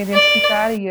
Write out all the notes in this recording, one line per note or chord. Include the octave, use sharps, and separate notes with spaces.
D5